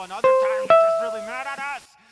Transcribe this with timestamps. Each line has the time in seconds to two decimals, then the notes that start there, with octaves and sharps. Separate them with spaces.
0.24 C5
0.70 E5